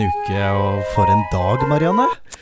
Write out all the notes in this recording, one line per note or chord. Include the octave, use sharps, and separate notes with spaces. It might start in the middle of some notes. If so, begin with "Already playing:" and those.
Already playing: G#5
G#4
B5
C5
D#5
G#5 A#5
B5
C5
A#4 A5
A#4
B5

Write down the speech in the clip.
uke og for en dag, Marianne.